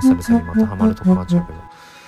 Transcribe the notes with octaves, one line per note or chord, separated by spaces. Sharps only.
C4
A#3
A3
A3
F#3
F3